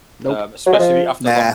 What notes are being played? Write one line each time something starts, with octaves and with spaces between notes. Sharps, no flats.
F#3
G#3
F3